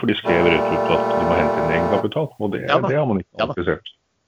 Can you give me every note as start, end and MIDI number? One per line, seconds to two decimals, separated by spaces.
0.25 1.99 46
0.25 1.99 55
0.25 1.99 57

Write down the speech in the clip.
For de skrev rett ut at de må hente inn egenkapital. Og det, ja, det har man ikke ja, da.